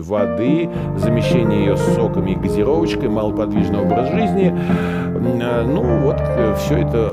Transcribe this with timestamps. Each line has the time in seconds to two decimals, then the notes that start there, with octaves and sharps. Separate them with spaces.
0.17 A#3 D5
0.47 F3
0.75 G1
1.02 G1 D#5
1.24 C5
1.31 F3
1.46 A#4
1.60 G1
1.67 C5
1.80 A#4
1.87 F3 C5
2.16 A#1
2.44 G#3
2.72 G#2
3.00 G#3
3.29 G#2
3.56 F2
3.78 C5
3.84 F3
3.91 F5
3.98 D#5
4.13 F2
4.20 F5
4.42 F3
4.69 F2
4.98 C3
5.25 C3 C5
5.47 A#4
5.55 D2
5.68 C5
5.83 D2
5.89 D5
6.10 D2 D#5
6.20 D5
6.29 C5
6.37 G3 D5
6.66 D2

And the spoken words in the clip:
воды, замещение ее соками и газировочкой, малоподвижный образ жизни. Э, ну, вот все это